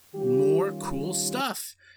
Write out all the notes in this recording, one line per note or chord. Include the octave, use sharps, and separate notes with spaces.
D#3 G3 C#4 F4 G4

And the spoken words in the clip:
more cool stuff